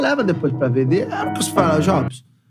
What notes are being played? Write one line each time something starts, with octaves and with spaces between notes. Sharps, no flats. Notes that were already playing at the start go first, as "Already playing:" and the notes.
Already playing: B5
G#2 E3
G#2 E3
G#2 E3
G#2 E3 F#5
F#2 C#3 E3 E5
C#3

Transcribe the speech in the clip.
leva depois pra ver. E era o que você fala, Jobs.